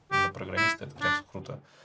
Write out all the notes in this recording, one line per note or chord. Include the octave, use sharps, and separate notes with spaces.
G4
E4
D4